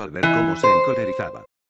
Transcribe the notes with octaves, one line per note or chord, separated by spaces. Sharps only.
E3
C5